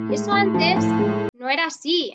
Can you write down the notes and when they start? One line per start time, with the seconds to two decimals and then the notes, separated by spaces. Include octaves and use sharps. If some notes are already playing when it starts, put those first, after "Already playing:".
Already playing: A2
0.09 G#3
0.32 A2
0.54 F3
0.76 A2
0.99 G#3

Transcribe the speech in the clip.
Y eso antes no era así.